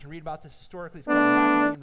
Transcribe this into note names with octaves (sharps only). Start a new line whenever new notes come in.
A3 B3 D4